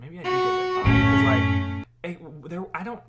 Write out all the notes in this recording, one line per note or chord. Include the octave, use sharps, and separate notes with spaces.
F#4
F#2 A2 A3 C#4